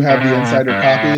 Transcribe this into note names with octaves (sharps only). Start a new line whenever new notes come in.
B2
C3
B2
A#2
G2
A2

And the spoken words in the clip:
have the insider copy